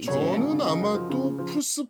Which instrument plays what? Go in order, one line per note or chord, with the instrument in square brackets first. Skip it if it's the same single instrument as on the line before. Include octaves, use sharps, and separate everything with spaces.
[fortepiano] F#2 C#5
C#3
G#1
C#3
C#3 D#5
F#2
F3
C#3
C#3
F3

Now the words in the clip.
저는 아마도 플스